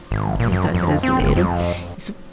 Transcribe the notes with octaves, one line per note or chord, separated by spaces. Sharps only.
G#1
A#2
F#2
F2
C4
F#1
F2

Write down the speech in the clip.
no território brasileiro, isso